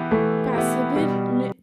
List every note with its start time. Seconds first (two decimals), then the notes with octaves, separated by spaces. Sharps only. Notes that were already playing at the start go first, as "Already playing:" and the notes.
Already playing: E3 B3 E4 G4
0.11 E3 A3
0.53 B3 E4 G4
0.96 B2 G3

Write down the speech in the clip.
pá, saber.